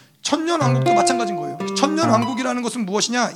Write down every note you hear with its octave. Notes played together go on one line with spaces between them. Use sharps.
C3
F4
G3
A#2
B5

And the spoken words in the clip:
천년 왕국도 마찬가지인 거예요. 천년 왕국이라는 것은 무엇이냐?